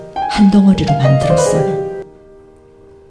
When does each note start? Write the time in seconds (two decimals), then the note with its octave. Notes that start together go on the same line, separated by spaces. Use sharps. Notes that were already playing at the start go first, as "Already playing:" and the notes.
0.16 G5
0.22 G#5
0.88 F5
1.05 D#5
1.22 D5
1.30 C5
1.38 B4
1.46 G#4
1.54 G4